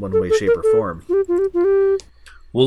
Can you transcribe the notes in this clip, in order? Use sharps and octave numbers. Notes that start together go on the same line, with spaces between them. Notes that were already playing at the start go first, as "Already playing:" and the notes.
A4
A4
A#4
A4
F4
G4
F4
G4
F4
G4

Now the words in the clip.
one way, shape, or form. We'll